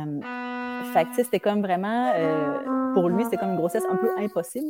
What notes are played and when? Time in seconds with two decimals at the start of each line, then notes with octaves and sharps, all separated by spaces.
0.23 B3
2.05 D#5
2.20 C#4
2.63 C4
3.07 A#3
3.34 F5
3.73 F#4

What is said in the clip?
Fait que, c'était comme vraiment, euh, pour lui, c'était comme une grossesse un peu impossible.